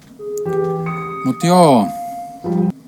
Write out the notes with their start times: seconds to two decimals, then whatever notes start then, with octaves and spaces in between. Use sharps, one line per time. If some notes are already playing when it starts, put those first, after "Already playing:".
0.19 G#4
0.45 E3 G4
0.86 D#6 C#7
1.41 F5
2.44 F3 G3